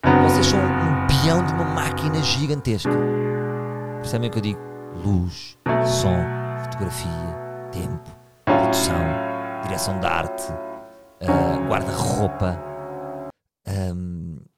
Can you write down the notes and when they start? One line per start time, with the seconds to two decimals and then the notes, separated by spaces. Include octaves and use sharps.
0.03 F#1 F2 D3 F#3 B3
2.85 B2 G#3 D4
5.66 B2 F#3 A3
8.47 A2 F#3 C#4 F4
11.27 D2 C#3 F#3 C#4 F#4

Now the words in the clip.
vocês são um peão de uma máquina gigantesca. Percebem o que eu digo? Luz, som, fotografia, tempo, produção, direção de arte, uh, guarda-roupa. Um,